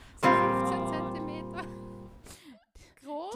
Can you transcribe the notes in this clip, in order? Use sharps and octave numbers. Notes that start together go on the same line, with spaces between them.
A#2 G3 C4 F4